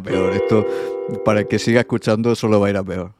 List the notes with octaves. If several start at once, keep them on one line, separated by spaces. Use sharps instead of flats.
C#4 F4 G4 A#4 B4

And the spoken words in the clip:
peor. Esto, para el que siga escuchando, solo va a ir a peor.